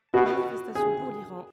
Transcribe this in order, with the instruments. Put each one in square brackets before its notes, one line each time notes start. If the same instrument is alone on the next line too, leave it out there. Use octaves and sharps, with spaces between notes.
[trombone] B2 [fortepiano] F#4
[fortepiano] G#4